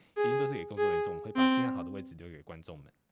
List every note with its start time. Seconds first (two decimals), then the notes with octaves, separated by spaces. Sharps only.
0.17 G#4
0.77 G#4
1.36 C4